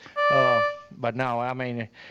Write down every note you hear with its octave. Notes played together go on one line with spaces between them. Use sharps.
D5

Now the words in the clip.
Uh, but no, I mean, it,